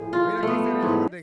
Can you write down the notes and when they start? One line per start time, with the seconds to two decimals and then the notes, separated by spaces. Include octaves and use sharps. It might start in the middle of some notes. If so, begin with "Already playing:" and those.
Already playing: A2 F3 G#4
0.13 F4
0.43 A3 B3
0.82 G#2 E3